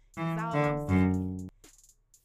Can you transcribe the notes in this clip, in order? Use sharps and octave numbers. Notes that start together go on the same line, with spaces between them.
E3
D3
F#2